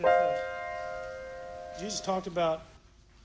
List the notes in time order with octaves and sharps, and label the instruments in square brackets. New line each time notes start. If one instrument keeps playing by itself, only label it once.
[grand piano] C5 D#5 F5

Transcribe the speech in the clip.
If uh, Jesus talked about